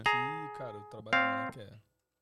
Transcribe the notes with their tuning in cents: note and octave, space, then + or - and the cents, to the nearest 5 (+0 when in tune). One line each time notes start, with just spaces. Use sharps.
G#4 +15 A#5 +0
C4 +0 C#5 +30 F5 +0